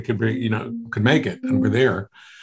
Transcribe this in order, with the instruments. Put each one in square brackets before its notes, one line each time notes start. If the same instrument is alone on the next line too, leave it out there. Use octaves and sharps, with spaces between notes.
[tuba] C4
A#3
C4
C4